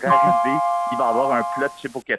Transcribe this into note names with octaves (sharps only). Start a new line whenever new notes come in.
F5 G#5 C6 D6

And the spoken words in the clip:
arrivée, il va avoir un plat de chips